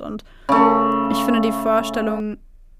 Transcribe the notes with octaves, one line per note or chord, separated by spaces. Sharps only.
C#3 A3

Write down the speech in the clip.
Und ich finde die Vorstellung,